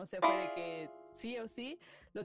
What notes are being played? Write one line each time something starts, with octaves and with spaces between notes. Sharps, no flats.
E4 F4 G#4 D5